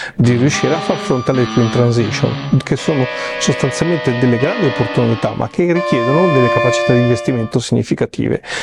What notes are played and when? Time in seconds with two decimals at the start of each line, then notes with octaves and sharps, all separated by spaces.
0.24 B1 G2
0.53 G#3 G4 D6
1.34 A2
2.00 D2 C#3
2.78 F2 D4 B4 C#5 D#5
4.40 D#3 C#4 D4 F4
5.75 F4 D5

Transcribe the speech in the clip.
di riuscire a far fronte alle twin transition, che sono sostanzialmente delle grandi opportunità, ma che richiedono delle capacità di investimento significative,